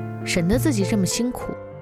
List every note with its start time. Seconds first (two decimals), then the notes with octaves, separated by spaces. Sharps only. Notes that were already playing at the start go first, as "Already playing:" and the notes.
Already playing: A2
0.52 A#2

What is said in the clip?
省得自己这么辛苦。